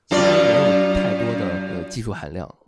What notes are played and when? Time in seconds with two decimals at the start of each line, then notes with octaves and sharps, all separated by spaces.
0.11 F#2 F4 D5